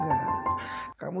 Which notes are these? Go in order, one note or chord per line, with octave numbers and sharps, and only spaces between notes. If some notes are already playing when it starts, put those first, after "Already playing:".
Already playing: G5 A5 C6
A5
C6
C6